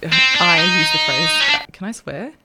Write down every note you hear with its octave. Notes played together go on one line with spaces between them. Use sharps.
C4
D4
D#4
C#4
D4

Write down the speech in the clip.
I use the phrase. Uh, can I swear?